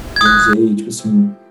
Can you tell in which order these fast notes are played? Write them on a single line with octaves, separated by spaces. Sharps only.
G#6 D#6 F#6